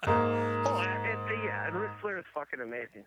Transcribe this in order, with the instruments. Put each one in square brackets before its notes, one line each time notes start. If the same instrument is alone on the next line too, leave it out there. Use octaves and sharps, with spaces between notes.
[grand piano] G#2 G#3 A#3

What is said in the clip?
Oh, it, it, yeah, and Ric Flair is fucking amazing.